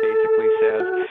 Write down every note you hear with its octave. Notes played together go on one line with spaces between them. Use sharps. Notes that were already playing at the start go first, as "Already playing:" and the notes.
Already playing: A4
F#4